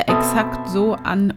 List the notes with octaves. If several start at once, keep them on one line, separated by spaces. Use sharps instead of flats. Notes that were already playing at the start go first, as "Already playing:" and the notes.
B2 C4 A4 E5 A5 D#6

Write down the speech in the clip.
exakt so an